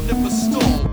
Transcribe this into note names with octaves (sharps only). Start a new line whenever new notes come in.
B3
A3
A3
D4
B3